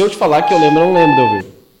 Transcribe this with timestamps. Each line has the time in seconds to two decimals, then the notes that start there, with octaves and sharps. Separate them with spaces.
0.40 G#5
0.95 A5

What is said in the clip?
eu te falar que eu lembro, eu não lembro, Delvir.